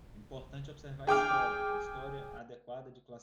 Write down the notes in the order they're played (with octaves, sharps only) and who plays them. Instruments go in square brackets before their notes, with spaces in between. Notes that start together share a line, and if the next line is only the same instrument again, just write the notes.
[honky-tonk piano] G#4 G5 D6 F6